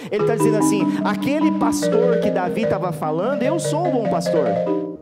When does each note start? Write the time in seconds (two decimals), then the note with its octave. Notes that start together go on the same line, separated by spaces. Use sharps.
0.19 D#3 F4 G#4
0.40 D#3 D#4 G4
0.60 C4 D#4
0.80 G3 D4
1.01 G3
1.21 D4
1.41 G3 D#4
1.61 D4 F4
1.82 F3 A#4 D5
1.92 G#4 C5
2.02 F3 A#4 D5
2.13 A#4 D5
2.23 C4 C5 D#5
2.43 G#3 A#4
2.55 C5
2.63 D#3 A#4 D5
2.84 D#3
3.04 C4
3.24 G3
3.32 D5
3.44 D3 C5 D#5
3.64 D3 A#4 D5
3.85 C4 C5 D#5
4.05 F3 D5 F5
4.26 F3 C5 D#5
4.36 A#4 D5
4.46 F3 D5 F5
4.56 C5 D#5
4.66 D4 D#4 G4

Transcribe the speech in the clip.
Ele está dizendo assim: aquele pastor que Davi estava falando, eu sou o bom pastor.